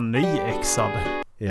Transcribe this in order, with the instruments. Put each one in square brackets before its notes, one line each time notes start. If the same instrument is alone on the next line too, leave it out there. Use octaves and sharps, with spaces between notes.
[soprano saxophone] G#4
[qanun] G3 [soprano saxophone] G4
[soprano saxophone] G4
[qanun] B3 D4 F#4 [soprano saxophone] A4
[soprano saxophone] G#4
[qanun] G3
B3 D4 F#4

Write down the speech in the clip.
nyexad. Men